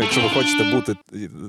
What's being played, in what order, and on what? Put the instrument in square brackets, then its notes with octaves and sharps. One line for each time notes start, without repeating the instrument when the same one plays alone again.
[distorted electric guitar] A3
C4
F4
D4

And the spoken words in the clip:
Якщо ви хочете бути е,